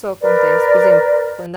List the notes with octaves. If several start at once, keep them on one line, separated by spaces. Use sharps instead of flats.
A#4 B4 D5